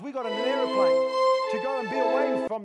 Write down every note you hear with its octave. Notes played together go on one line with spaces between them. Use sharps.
C4 E4 A4 B4 B5
C5 C6
C5 C6
A4 A5
C4 E4 G#4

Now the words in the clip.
We got on an aeroplane to go and be away from